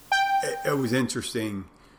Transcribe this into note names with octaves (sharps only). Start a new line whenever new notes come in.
G5